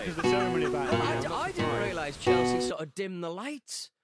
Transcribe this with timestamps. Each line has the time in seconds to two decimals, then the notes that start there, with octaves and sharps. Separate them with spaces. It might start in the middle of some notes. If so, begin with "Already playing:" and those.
0.24 B2 F#4
0.92 A#2
1.59 A#2
2.26 B2 F#4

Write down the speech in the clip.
because of the ceremony about Well, it. I, yeah. d- I'm not I didn't realise Chelsea sort of dim the lights.